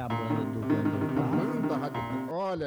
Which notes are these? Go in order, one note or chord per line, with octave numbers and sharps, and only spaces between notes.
A#2
D#3
C3
C3
D#3
C3
D#3
C3
D#3
C3
D#3
C3
D#3
C3
D#3
C3
D#3
C3
A#2
C3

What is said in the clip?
a banda do Vander A banda Rádio Táxi. Olha